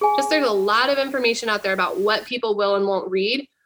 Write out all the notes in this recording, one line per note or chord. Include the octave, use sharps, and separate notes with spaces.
G#4 G#5